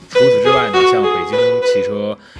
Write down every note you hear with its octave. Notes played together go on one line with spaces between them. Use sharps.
B4
G#4
F#4
G#4
B4
B4